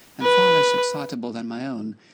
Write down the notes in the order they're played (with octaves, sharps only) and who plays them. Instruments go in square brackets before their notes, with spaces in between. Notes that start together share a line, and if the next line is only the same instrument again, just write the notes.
[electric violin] B4